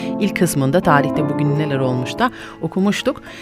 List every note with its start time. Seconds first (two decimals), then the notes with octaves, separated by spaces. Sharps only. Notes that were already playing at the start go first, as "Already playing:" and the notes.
Already playing: C3 F3 A3 C4
0.83 C4
0.98 C4 E4
1.14 D3 F3 G#3 D4 F4
1.45 G#4
1.59 F4
1.71 E4
1.84 D4 F4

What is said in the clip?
ilk kısmında tarihte bugün neler olmuş da okumuştuk.